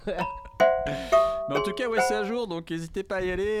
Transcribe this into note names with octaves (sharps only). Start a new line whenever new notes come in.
C#5 A#5 B5
C5 D5 E5 F#5 G#5 C6
G4 E5 C#6 D#6
G#4 C#5 G#5 C6
C5 F#5 G#5 B5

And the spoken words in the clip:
Mais en tout cas, ouais, c'est à jour, donc n'hésitez pas à y aller.